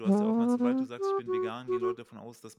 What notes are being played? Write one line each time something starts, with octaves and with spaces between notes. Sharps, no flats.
G3
G#3
A3
A#3
B3
B3
C4
G4
F#4
F#4
F#4